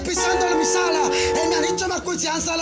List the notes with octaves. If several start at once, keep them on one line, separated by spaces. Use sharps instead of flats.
F#4 A#4 A5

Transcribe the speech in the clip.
pisando mi sala. Él me ha dicho más.